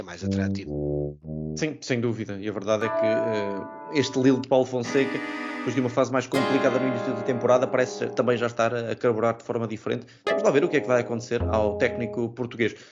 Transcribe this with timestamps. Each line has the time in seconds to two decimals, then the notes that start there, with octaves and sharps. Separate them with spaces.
0.22 G2
0.66 D2
1.24 D#2
2.81 D4 E4
4.84 B3 D4 D#4 G#4
6.34 G3 G#3 D#4 F4 F#4 G#4
10.27 G#2 G#4 D5 E5
11.40 F2 G#3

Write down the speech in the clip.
é mais atrativo. Sim, sem dúvida. E a verdade é que uh, este Lille de Paulo Fonseca depois de uma fase mais complicada no início da temporada, parece também já estar a carburar de forma diferente. Vamos lá ver o que é que vai acontecer ao técnico português.